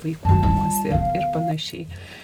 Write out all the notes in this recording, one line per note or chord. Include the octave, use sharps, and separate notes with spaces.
F#2 D#3 A5
G3 F4
D3 B3 F5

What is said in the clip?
vaikų namuose ir panašiai.